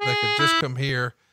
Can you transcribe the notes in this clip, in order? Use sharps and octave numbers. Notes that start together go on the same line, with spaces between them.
G#4
E4